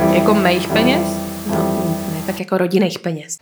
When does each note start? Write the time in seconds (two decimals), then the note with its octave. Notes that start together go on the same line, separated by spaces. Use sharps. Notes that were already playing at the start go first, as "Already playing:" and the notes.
Already playing: F2 E3 G3
0.69 F2 E3 G3
1.49 F2 E3 G3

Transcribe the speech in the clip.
Jako mých peněz? No, ne, tak jako rodinných peněz.